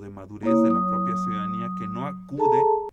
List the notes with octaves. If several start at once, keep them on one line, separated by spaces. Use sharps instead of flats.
A#3 E4 C#5 D#6
F#3 D#6
G#4 A4 A5 A#5